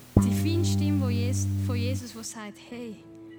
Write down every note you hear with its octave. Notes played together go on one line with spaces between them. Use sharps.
G2 G3